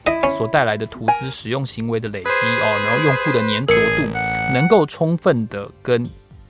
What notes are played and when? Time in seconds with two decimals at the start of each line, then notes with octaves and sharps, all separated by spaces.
0.07 E4 D#5
0.23 C#4
1.08 A#4 G#5
2.26 G#4 B4 C5
3.69 A1 G#4 A#4 C#7
4.15 F#5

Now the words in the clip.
所带来的图资使用行为的累积哦，然后用户的粘着度能够充分的跟